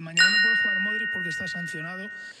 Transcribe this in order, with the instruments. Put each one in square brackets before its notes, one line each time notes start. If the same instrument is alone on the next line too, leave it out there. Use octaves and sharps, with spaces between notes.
[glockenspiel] F#6 A#6 F7